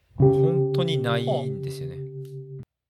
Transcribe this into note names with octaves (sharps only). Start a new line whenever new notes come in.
C#3 G4